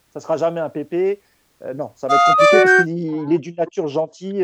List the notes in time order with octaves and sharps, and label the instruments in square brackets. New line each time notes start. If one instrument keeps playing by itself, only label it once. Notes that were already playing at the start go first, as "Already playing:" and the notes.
[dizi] F5 [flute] D#6
[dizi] D5
[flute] F#4
[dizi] G6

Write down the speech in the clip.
ne sera jamais un Pépé. Euh, non, ça va être compliqué parce qu'il est d'une nature gentille.